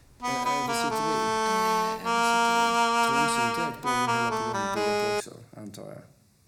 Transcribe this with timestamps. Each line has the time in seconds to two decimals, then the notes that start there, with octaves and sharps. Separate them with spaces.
0.23 B3
0.45 B3
0.68 A#3
0.91 A3
2.04 A#3
3.85 B3
4.07 A#3
4.30 A3
4.54 G3
4.76 G#3